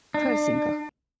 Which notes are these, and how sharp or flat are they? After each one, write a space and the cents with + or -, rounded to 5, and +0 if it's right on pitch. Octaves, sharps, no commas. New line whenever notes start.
D4 +35